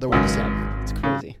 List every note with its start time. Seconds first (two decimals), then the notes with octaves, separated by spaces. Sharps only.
0.12 G#1 C#2 F#2
1.03 C#3 F#3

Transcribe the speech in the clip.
They're worth the same cap. amount. It's crazy.